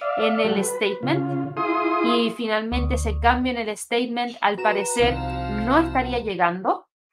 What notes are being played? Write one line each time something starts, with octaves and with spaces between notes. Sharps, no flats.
D5 E5 F5
G3 F#4 A4
B4
C#3 F4
E4 F4 G#4 C6 D#6
D2
F#4 B4 A#5 E7
C2 C3 D#3 F3 F5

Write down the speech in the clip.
en el statement, y finalmente ese cambio en el statement al parecer no estaría llegando